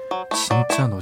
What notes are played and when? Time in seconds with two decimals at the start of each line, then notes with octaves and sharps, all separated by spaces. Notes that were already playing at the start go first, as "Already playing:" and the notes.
Already playing: C5
0.11 F#3
0.31 A3 E4
0.50 F#3 D5
0.70 A3 E4